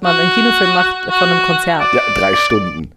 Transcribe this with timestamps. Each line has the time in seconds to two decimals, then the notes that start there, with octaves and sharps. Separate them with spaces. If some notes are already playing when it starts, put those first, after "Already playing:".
0.05 F#4
1.10 F#4
1.80 D5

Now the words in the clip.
man einen Kinofilm macht von einem Konzert. Ja, drei Stunden.